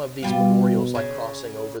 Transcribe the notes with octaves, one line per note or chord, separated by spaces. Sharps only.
B2 G3 F4
C#3